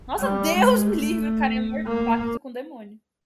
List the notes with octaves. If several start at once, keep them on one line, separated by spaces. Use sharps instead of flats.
G3
G#3
A3
A#3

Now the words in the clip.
Nossa, Deus me livre, o cara é morto pacto com o demônio.